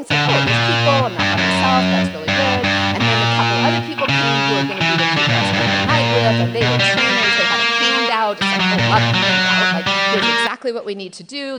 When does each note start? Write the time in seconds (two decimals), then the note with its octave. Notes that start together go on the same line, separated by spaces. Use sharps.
0.11 D3
0.29 C#3
0.47 A#2
1.20 G2
1.38 F#2
2.28 G2
2.64 G2
3.01 A#2
4.09 C#3
4.81 E3
4.99 E3
5.17 D3
5.29 A#2
5.41 G2
5.53 G2
5.60 A#2
5.67 G2
5.89 A#2
6.62 B2
6.80 G3
6.98 A#3
7.10 G3
7.23 A#3
8.42 G3
8.60 F#3
8.79 A#2
8.96 A#2
9.14 F#3
9.22 G3
9.29 F#3
9.87 G3
10.23 A#3